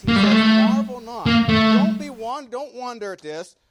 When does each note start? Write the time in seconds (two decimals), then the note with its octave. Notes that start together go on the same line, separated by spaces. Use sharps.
0.08 A#3
0.16 G3
0.23 G#3
0.31 A3
1.26 A#3
1.49 A3